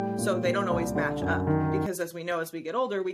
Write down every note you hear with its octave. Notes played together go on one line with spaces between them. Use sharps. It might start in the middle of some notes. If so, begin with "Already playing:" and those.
Already playing: A2 G3 G5
A#2
A#2
C2
D3
F#2
D#3